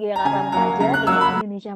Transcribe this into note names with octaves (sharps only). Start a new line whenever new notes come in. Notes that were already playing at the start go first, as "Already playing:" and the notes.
A#5
C#3 G#5
F#3 A#3 A#5
C#3 A#5
F#6
F#3 A#3 E6
B5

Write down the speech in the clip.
Yogyakarta mengajar dengan Indonesia